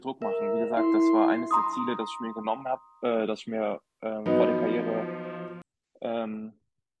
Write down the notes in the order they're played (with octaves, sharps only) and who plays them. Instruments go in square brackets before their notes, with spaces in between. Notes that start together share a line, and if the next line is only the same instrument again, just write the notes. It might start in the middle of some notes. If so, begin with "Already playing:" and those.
[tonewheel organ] A#4 E5
E4 C6
[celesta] A#5 C6 D#6
[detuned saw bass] F3 [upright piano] F#3 B3 D#4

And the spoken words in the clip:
Druck machen. Wie gesagt, das war eines der Ziele, das ich mir genommen habe, äh, dass ich mir ähm, vor der Karriere ähm,